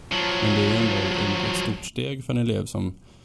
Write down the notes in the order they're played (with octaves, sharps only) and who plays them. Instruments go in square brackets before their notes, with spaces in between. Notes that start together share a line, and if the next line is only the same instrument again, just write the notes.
[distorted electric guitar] F3 F#3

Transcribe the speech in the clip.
Men det är ju ändå ett, ett stort steg för en elev som